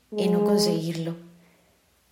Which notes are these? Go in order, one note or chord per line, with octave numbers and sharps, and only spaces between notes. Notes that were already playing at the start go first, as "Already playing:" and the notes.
G#3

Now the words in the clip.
en no conseguirlo.